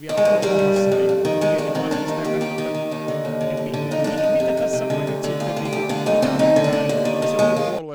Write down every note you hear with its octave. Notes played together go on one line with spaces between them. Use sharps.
D#3
G#3
G2
D#3 G3
G2
G2
F2
F2
D#3
D#3 G#3
F2 D4
D#3 C4
D#3 D4
D#2 D#4
D#2 G4
D#3 G4
D#3 G4
D#3
D#2 D#4
D3
D#2
D3
D#2
D3
F2 D#4
F2 D4
D#4
F2
C3
F2
C3
D3
D2
D3
D2 F4
D3
G4
D2
D3 F4
D2 D#4
D2 C4
D2 D#4
D3
D4
D3
D#2
D#3
D#3
D#2 G#3
F4